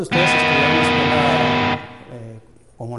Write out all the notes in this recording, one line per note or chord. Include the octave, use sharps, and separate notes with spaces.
D#3 B3